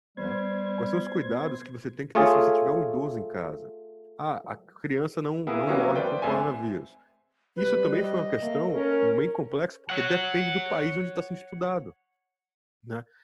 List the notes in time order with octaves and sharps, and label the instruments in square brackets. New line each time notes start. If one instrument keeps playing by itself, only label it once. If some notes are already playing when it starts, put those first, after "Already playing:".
[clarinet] G3 [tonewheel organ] B3 C5 G#6
[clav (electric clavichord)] A3 F4 G#4 C#5
[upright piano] A#3 B3 E4 G#4
E3 F#3 A#3 B3 C#4 E4
B4 C5 D5 G5
E1 A1 C4 E5 G#5
[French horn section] C3 G3 [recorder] B4
[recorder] D#5
[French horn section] A3 A#3
[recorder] C#4 [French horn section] A#4
[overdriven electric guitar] C#5 F#5